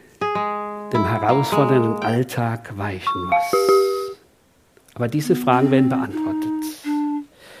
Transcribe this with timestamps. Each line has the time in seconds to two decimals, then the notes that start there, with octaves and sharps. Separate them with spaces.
0.21 G#4
0.35 G#3
0.94 E4
1.29 A#3
1.52 G#3
2.02 G5
3.07 C#6
3.32 F5
3.53 G4
3.69 G4
5.23 B3
5.51 C4
6.11 D#4
6.84 D4